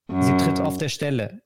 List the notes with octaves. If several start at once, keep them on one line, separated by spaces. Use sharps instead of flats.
F#2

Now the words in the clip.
sie tritt auf der Stelle.